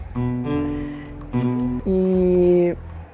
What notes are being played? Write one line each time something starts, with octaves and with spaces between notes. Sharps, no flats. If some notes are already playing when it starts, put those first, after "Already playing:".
B2
D3
B2